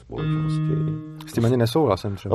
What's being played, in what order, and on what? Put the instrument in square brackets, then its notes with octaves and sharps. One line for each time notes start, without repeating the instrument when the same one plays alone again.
[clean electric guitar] D#3